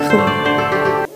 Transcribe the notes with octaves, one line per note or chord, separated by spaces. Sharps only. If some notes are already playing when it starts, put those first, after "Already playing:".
Already playing: D3 A4
C5
A3 D4
D5
D3 C5
A4
A3 D4 G4
G4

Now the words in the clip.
gewoon.